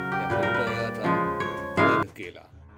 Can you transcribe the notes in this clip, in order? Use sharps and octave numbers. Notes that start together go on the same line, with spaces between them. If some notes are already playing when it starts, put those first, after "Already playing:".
Already playing: C#3 F#3 A#4
G4
A#2 G3 B4
A#4
B4
D5
C#3 F3 G#3
C#5
C#3 E3 G#3 F5